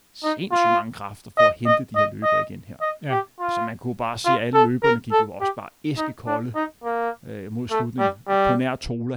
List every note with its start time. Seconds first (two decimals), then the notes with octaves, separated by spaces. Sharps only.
0.24 D#4
0.52 F4
1.38 D#5
1.66 D#5
1.96 D#5
2.24 D#5
2.81 D#5
3.11 G4
3.39 F4
4.25 F4
4.54 A4
4.83 A#4
5.11 A4
5.41 G4
5.97 D#4
6.27 D4
6.55 D#4
6.84 A#3
7.71 A3
7.99 G3
8.28 G3